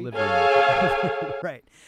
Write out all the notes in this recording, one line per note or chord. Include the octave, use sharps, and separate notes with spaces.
G#4 A4 C#5 F5 G#5